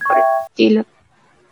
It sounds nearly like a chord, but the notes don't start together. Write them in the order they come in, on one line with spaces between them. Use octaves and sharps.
G#6 C#6 G5 E5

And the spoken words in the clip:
por el estilo.